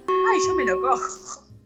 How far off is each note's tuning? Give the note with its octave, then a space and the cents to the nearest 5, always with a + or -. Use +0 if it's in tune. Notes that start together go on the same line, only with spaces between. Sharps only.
F#4 +25 C#6 -20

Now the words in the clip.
Ay, yo me lo cojo.